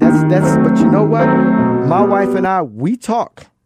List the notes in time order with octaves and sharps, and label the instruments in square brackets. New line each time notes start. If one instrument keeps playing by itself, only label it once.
[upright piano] D#3
F#3 A3 C4
D#3
F#3 A3 C4
B2
G3 B3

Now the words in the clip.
That's that's. But you know what? My wife and I, we talk,